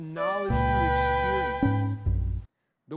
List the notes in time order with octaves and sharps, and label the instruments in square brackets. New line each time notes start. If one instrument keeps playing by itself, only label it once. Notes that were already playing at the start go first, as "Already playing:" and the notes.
[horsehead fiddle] D5
[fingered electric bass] C#2 A#2 [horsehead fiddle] B4 G5
[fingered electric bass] G#2 C#4
A#1 F#2